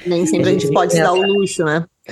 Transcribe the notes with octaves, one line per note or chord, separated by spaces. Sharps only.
D#4
G#4
F7